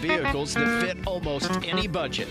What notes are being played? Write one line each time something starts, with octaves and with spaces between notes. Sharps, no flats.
D#4
C#4
A#3
F3
F#3
F#3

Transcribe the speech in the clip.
vehicles that fit almost any budget.